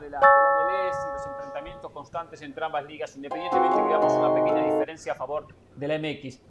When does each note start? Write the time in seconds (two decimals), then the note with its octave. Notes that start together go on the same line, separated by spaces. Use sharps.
0.22 C#5 G#5 C#6 E6 A6
3.31 C5 F5 G5 G#5
3.52 F3 C4 F#4 G#4
3.71 D#3 G#3 C#5
4.02 C3 D#4 C6 C#6
4.49 A4 F5